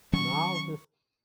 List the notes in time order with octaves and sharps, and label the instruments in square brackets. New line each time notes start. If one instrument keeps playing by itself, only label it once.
[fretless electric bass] D#3 F#3 C#4 [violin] C#6